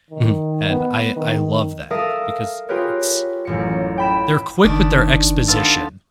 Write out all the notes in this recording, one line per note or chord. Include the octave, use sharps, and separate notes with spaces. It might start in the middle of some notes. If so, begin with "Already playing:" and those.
D#3
B3
D#3
A4 A#4 E5 F5 D#6
F4 G4 G#4 A#4 B4 C#5
A1 F#2 C#7
G5 B5 E7
F#1 D#3 D4 B5
B3 F4 A4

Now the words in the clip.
Mhm. And I I love that because it's they're quick with their exposition.